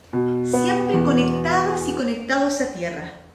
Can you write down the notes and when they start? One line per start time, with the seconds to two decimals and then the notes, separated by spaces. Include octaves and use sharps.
0.13 B2
0.53 B3
0.93 E2